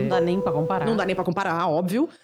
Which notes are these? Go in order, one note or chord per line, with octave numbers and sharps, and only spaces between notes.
B4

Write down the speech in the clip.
Não dá nem para comparar. Não dá nem para comparar, óbvio.